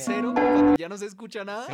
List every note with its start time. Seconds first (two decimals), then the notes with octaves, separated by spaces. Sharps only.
0.07 B3
0.36 D4 B4 F#5 A5